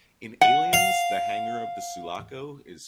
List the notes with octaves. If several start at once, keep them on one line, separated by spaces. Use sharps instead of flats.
F#5
F5